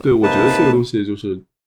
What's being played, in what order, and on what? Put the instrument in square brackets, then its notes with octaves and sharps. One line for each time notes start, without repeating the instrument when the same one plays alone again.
[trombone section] C3 A#3 D#4 [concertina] B4 A5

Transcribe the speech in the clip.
对，我觉得这个东西就是。